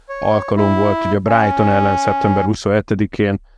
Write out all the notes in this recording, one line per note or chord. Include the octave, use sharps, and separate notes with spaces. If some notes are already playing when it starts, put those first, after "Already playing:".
C#5
E4
C#4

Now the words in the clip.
alkalom volt, ugye a Brighton ellen szeptember 27-én